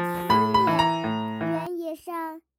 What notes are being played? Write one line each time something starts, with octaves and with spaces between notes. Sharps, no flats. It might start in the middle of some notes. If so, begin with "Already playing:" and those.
Already playing: F3
A2 B5
B5
E3
A#5
A2
E3